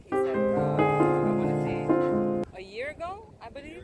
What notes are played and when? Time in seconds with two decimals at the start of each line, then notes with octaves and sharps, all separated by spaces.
0.12 C4 G4
0.34 G#3 C5
0.57 D3
0.78 D3 G#4
1.00 C4 F4
1.23 G#3
1.44 D3
1.66 D3
1.89 C4 F4
2.12 G#3